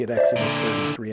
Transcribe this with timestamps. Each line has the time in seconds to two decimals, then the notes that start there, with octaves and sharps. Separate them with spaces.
0.17 C5 D5 E5
0.36 A#2 D3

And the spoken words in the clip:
at Exodus 33